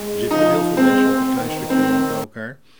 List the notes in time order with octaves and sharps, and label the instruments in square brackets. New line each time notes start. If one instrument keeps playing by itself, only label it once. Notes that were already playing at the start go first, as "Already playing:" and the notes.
Already playing: [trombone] G#3
[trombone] F3 [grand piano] D#4
[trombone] G#3 [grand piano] C4
[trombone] C4
D#3
[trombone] D#3 [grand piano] C4